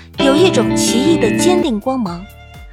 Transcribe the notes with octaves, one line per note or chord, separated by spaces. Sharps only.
G3 E4
B1
A2
D4
G3 D4
B1
A2
D4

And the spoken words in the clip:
有一种奇异的坚定光芒。